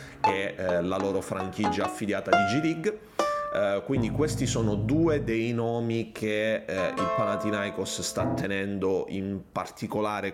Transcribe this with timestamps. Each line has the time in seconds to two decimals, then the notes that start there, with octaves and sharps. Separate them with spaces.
0.24 D#3 G#3 A5
0.69 A3
1.00 C#4
1.40 F#4
1.64 B3 D4 G#4
1.81 D#4 F#4
2.33 F5
3.19 D5
3.96 A1 G#2 C3
6.78 C4
6.97 A3 C5 E5
8.20 B1 F2 E3